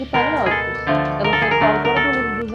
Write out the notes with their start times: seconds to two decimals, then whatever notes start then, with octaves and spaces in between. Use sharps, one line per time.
0.14 B2 G#3 A#4
0.46 G#4 A4
0.87 D3 F3 A3
1.24 A#4
1.33 A4
1.42 G#4
1.51 A#4
1.61 D3 F#3 A3
1.85 A#4
1.96 A4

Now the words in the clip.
e periódicos, ela foi coautora do livro dos